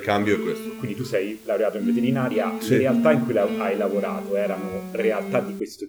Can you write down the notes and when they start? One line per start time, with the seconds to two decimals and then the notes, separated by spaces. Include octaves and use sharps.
0.20 A3
1.80 A#3
2.32 A3
2.86 A#3
3.38 A3
3.91 G3
4.43 F#3
4.96 G3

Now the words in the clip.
cambio è questo. Quindi tu sei laureato in veterinaria, sì. le realtà in cui hai lavorato erano realtà di questo